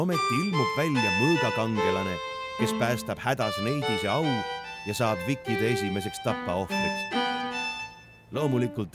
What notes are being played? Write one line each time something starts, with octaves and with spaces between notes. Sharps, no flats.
G4 D6
A4 C6
B4 A5
B4
A4 C5
A3
D5
A4 F#5
B4 G5
A5
C5
G4 G5
B3
G3 A5
B3 G5
A5
D4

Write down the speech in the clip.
ometi ilmub välja mõõgakangelane, kes päästab hädas neidise au ja saab Vikide esimeseks tapaohvriks. loomulikult